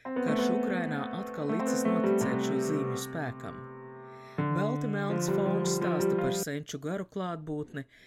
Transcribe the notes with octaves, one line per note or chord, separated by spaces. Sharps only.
C4
B3
A3
B3
A3
C4
B3
A3
G3
C3
D3
F3
G3
F3
G3
F3
G3
F4